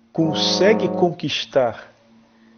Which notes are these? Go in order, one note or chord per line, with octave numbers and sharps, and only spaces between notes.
G#2 F#3